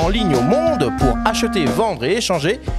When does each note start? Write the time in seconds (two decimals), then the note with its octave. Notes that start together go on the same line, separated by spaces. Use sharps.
0.17 B3
0.86 C4
1.00 B3
1.14 A#3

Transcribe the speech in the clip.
en ligne au monde pour acheter, vendre et échanger